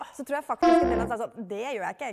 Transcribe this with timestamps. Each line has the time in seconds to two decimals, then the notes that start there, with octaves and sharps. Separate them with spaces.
0.63 E4 F4
0.83 C2